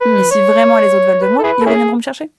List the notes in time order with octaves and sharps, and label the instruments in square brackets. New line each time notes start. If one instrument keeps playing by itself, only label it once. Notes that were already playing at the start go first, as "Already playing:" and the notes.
Already playing: [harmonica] B4
C#5
B4
A4
E4 G#4 B4
A4
C#4 E4 G#4